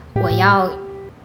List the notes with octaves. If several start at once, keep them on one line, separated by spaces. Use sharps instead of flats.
A2 G4
A2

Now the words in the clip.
我要